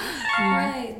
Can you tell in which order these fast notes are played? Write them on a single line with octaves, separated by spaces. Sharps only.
A#5 A5 C#6 F5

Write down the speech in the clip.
Right.